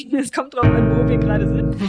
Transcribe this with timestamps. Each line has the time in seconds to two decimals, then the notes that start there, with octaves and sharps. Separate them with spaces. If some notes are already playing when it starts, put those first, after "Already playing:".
0.63 A1 A2 C3 D#3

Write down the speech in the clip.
Es kommt drauf an, wo wir gerade sind